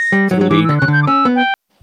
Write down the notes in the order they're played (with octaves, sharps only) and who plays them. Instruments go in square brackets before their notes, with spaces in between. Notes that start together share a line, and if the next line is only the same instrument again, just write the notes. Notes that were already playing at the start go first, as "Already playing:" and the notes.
Already playing: [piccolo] A#6
[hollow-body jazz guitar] G3
F#3
F#3
[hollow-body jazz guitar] E3 [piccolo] D6
[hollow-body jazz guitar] D3 [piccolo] E6
[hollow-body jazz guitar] C#3 [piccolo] F#6
[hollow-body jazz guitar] D3 [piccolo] G6
[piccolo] D6
[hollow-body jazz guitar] C#4 [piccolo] E6
[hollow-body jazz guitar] B3
[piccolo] G5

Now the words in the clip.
to the league.